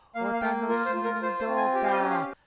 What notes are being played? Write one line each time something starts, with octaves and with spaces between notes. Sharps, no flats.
A#3 F5
F5
A#3 G5
F4 A#4
C5
F4
A#4
F4 C5
C5
C4
G#5
G4 G5
F5
D#5
C#4
F5